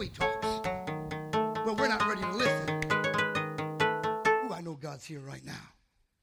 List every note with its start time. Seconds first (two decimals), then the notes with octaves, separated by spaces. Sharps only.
0.21 A3 C#5
0.42 A3
0.65 F#3
0.87 D#3
1.11 D#3
1.33 A3
1.55 A3
1.78 A3
2.00 G#3 D#5
2.22 G#3
2.39 D#5
2.45 D#3 C#5
2.68 D#3
2.90 G#3 B4
3.04 C#5
3.14 G#3 B4
3.35 D#3 D#5
3.58 D#3
3.80 A3 B4
4.03 A3
4.25 A3 A4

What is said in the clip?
He talks but we're not ready to listen. Ooh, I know God's here right now.